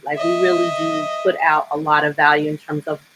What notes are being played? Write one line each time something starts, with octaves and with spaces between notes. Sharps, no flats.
D#5 E5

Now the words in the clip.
Like we really do put out a lot of value in terms of